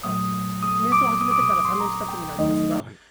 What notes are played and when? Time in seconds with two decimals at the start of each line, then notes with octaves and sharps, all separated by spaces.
0.03 A#2 F#3 A3 D#6
0.63 D#6
0.92 D6
1.21 D#6
1.31 D6
1.36 D#6
1.50 D6
1.65 C6
1.80 A#5
2.09 G5
2.38 D#2 D#3 F#3 A3 D#4 D#5